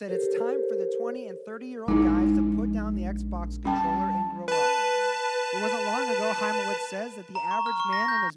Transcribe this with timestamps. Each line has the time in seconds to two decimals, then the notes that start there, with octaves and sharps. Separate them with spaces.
0.08 G4 A4 A#4 C5 C#5
1.88 A#1 G#3 D#4 E4
3.65 G3 C#4 G5 A5
4.48 B4 A5
7.35 A#5
7.51 C#6
7.66 F6
7.80 C#6
7.93 A#6
8.08 G6